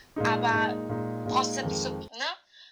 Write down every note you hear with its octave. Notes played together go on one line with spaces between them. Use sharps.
A#2 G#3 D#4
A#2 G#3 D#4
A#2 G#3 D#4
A#2 G#3 D#4
F2 D#3 G#3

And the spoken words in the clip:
aber du brauchst es jetzt nicht so, ne,